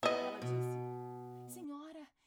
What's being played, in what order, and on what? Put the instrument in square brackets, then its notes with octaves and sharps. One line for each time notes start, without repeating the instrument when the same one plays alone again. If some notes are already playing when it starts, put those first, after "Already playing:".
[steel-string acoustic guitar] B3 [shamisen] E4 D#5
[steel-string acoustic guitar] B2